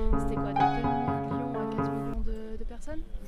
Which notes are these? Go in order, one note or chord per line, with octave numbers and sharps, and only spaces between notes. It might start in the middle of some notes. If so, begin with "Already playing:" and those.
Already playing: A3
C#3
C#3
G5
C#3 F#5 G#5
C#3
C#3
C#3
A3
C#3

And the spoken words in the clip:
c'était quoi, de 2 millions à 4 millions de, personnes,